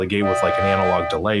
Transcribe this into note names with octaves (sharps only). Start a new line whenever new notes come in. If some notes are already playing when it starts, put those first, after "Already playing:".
D5 E5 G5 D#6